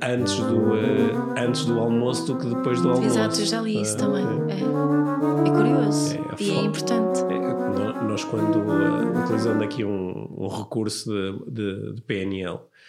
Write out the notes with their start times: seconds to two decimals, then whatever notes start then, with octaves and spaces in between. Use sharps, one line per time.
0.18 G2 D4
0.39 C4
0.50 G#2
0.60 B3
0.80 C3 A#3
0.97 A#3
1.12 C3 B3
1.27 B3
1.43 D#3 C4
1.65 B3
1.86 A#3
2.06 E3 B3
2.28 C4
2.37 F#3
2.49 C4
2.70 F3
3.01 E3
3.95 C#3 C4
4.16 B3
4.26 D#3
4.37 A#3
4.58 D3 C4
4.73 C#4
4.89 D4
5.04 C#4
5.20 D3 D#4
5.37 E4
5.52 F4
5.68 E4
5.84 D#4
6.15 D#4
6.46 D#3 C#4
6.78 F#3 C#4
7.09 C4
7.26 C#4
7.40 C4
7.56 B3
7.72 C4
7.93 C#4
8.14 D#4
8.35 E3 D#4
8.66 E3 D4
8.98 F3 A#3
9.13 B3
9.30 F#3 C4
9.45 D4